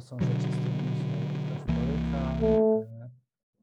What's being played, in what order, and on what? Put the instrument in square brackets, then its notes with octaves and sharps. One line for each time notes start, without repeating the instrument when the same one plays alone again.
[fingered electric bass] B2 D3 F#3
C2 E3 A#3
[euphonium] A3